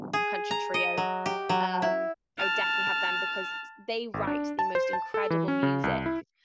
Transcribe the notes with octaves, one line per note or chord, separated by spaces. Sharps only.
G#4
A#5
D#5
F#3
G4
F#3
E4
A5 F6
G#1
D4
A5
C5
A5
A4
E3
C#4
C#3
C2
E4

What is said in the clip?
country trio. Um, I would definitely have them because they write the most incredible music.